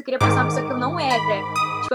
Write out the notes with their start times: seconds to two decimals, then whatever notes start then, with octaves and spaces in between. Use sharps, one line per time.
0.21 G#2 D#3 D6
1.10 B5
1.56 D#6